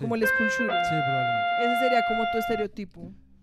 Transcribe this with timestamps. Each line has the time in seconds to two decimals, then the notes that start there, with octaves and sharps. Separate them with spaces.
0.24 C5
0.71 F5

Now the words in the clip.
como el school shooter. sí, probablemente. Ese sería como tu estereotipo.